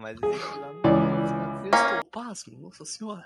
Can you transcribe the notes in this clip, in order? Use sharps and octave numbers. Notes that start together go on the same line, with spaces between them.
G#4
C#2 E3 D5
A#3 C#4